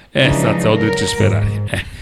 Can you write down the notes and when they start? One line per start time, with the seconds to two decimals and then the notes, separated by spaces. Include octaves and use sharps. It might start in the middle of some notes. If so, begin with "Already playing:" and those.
0.18 C#3 E3 F3 G#3 D4 D#4
0.69 F#3 A#4
1.18 G#2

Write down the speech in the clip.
E, sad se odričeš Ferrari. E.